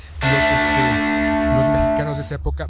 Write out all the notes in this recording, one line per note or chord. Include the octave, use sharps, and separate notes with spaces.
A3 D4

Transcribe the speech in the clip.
los, este, los mexicanos de esa época